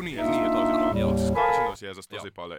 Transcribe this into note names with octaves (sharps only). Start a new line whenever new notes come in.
A#3 D4 D#4 F4 E5
D#2 A2 G3
A4 A#4 F5 G#5 A5 B5